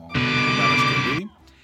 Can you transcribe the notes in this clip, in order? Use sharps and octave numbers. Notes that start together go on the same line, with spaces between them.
C2 B2 D3 B4 D6